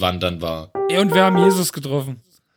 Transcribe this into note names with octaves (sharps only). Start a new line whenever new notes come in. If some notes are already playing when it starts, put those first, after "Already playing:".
G4
A#4
G4
A#4